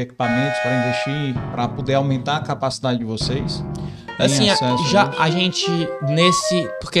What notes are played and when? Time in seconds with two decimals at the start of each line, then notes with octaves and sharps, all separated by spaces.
0.22 D#5 F#5 G#5
1.35 A2 C#3 F#3
3.20 G1 D#2 B2 F3
4.08 A#4
4.31 D5
4.49 A4
4.70 B5
4.84 B4
5.12 B4
5.27 F4
5.61 G4
5.79 C5
6.02 E5
6.20 C#6
6.42 D#5
6.63 C5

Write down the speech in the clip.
equipamentos, para investir, para poder aumentar a capacidade de vocês? Assim, a- a já isso? a gente, nesse. Porque